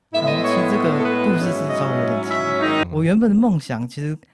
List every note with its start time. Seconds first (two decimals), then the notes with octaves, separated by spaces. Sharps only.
0.13 A2 G#3 B3 E4 E5
0.28 D#5
0.44 C#5
0.98 A4
1.05 B4
1.37 G#2 F#3 C#4 E4
1.67 D#5
2.31 E5
2.61 D#3 G#3 D#4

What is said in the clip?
哦，其实这个故事是稍微有点长了。嗯、我原本的梦想其实。